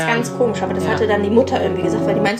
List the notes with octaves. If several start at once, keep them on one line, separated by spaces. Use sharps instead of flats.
C#3 F#3 F#4
F#2
F#2
F#2
F#2
G3
F#3 A3 F#4
E3 E4
C#3
C#4